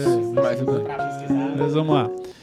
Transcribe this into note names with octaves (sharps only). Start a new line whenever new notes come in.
F4
C#5
G#4
F5
C#4
A#4
F#4